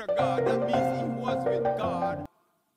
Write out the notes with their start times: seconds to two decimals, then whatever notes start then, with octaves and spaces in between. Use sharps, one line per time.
0.09 D5
0.19 C3 C5 F5
0.38 A#4
0.46 A#3 G4 C5
0.62 D5
0.73 C3 C5 F5
1.01 A#3
1.28 C3 C5 F5
1.46 A#4 D5
1.56 A#3
1.65 D5 G5
1.83 F2 C5 F5
2.01 D5 G5
2.11 D3